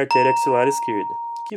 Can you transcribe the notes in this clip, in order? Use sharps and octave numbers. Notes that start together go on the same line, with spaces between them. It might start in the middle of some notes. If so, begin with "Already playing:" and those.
A#5